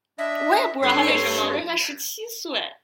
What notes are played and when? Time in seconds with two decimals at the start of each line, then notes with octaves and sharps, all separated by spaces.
0.18 D4 D#5 E5
0.82 G2 A4 C#5 C6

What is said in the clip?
我也不知道他为什么，因为他十七岁，